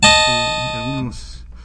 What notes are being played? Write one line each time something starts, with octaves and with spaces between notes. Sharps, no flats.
D#5 A5